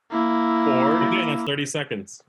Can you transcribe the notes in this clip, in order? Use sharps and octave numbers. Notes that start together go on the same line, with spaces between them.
A#3 E4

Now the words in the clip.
Ford. Okay, that's 30 seconds.